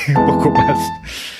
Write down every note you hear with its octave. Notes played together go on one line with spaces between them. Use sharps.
F2 E3 G#3 B3 A5
A5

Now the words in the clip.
poco más.